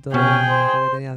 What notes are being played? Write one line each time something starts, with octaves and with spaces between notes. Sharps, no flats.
B2 C#4 G#4 G5
C5